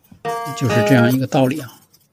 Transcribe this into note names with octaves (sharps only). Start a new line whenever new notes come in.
A#3
G#3